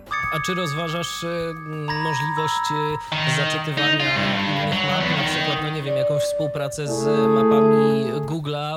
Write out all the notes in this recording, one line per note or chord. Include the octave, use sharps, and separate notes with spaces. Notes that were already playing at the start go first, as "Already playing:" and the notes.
D6 D#6 G#6 A6 C#7
A#5 B5 G#6 A#6
A#5 B5 E6
D#3
D#4
F4
G2
F#3
E2
D#3
D5
A3 E4 G#4